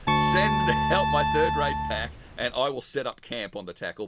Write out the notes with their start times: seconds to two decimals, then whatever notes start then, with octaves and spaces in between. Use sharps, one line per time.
0.07 D2 A5 C#6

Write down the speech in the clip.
Send out my third rate pack, and I will set up camp on the tackle